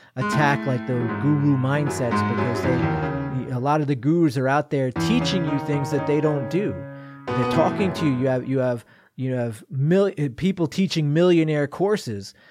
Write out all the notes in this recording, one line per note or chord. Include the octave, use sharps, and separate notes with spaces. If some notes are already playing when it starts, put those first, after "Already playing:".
G#3
A2 A3
E3
F#3
G#2 G#3
E3
F#2 F#3
G#2 G#3
F#2 F#3
F#3
E2 E3
E3
D#2 D#3
C#3
E2 E3
C#3 C#4
D#3 D#4
D#3 D#4
C#4
D#3 D#4
C#3 C#4
B2 B3
B3
A2 A3
E3
F#2 F#3
G#3